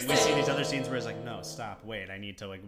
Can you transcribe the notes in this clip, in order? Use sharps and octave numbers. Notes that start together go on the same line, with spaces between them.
A2 D#3 A#3 C4 E4